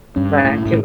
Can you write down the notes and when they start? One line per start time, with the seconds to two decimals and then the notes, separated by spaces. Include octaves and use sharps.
0.16 G2 C#4
0.44 A2
0.58 E4
0.66 A2